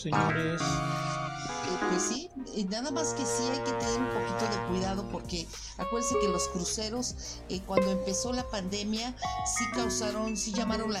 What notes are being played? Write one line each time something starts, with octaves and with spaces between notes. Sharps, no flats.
G#2 B2 G3 C#6 D#6 F6
A#2 D#4 E4
C#3 E3 D#5 F5 F#5 C#6 D6
B3 G#4
G#3 D#4 F4 F#4
A#2 A#4
C#5
G#4
C5
F5 F#5 G#5 C#6
D#6 A#6 C7 C#7
B3 F#4
E7
G3 A#3
G#4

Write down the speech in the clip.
señores. Eh, pues sí, nada más que sí hay que tener un poquito de cuidado porque acuérdense que los cruceros eh, cuando empezó la pandemia sí causaron, sí llamaron la